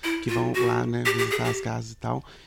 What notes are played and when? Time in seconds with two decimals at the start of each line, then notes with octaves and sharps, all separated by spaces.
0.04 E4
0.29 F4
0.55 F#4
1.05 G4
1.19 G4
1.31 G#4
1.44 G4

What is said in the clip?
que vão lá né, visitar as casas e tal.